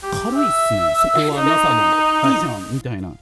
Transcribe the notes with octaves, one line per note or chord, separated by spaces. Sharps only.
G4
E5
D#4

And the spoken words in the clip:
軽いっすね。そこは NASA も、 はい。い、いじゃんみたいな。